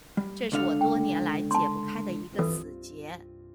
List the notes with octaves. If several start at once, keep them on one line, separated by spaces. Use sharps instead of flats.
G3
C#2 D3 F5
G5
A5 C6
E3 A4